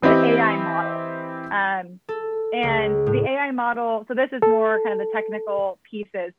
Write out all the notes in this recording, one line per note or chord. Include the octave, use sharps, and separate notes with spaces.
E3 C4 E4 G4 D#5
A4
C#2
A2
A4